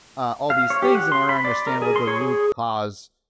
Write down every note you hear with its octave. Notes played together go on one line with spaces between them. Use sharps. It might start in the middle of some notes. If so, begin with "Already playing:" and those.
F5
C#5
G4
F#5
C6
B5
D5
A#4
G#4
C6
C#5
G#4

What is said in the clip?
uh, all these things in order to understand what the root cause